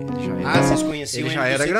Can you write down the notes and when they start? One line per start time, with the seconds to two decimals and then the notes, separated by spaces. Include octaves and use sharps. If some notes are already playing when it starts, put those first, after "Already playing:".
Already playing: C#3 B4
0.08 B3
0.24 F#3
0.39 F#3
0.54 C#3 F3 D#4
0.70 D#4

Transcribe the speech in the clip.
Ele já era Ah, vocês conheciam Ele já era CTG.